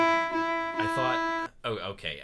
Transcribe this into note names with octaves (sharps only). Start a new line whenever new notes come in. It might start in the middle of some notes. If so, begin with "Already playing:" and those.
Already playing: E4
E4
E4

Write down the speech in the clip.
I thought. Oh, okay.